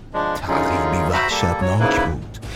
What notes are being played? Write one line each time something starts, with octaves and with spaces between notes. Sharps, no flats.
F3 G#3 D4
F#2 D3 C#4 D#4 F4 G#4
F#4 C5 E5 A#5 B5
G3 A#3 A4
F#3 C#5
G#2 C#3 A#3 E4 B4